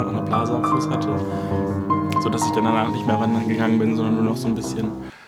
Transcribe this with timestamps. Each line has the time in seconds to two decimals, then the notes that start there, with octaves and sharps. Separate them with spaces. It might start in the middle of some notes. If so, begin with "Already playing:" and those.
Already playing: G#1 G2 D#3 D#6
0.14 G#1
0.33 G#1 D6
0.52 D#3
0.64 D6
0.72 D#3 C6
0.92 G#1
1.11 G2
1.31 G#1
1.51 G2
1.70 G2
1.89 D#3 C6
2.09 G#1
2.16 C6
2.29 G#1
2.42 A#5
2.48 D#3
2.68 D#3 A#5
2.88 G#2
3.07 G#2 G#5
3.27 A#1
3.46 D#3
3.65 D#3
3.86 D#3
4.05 A#1
4.25 C3
4.44 C2
4.64 C2
4.83 C2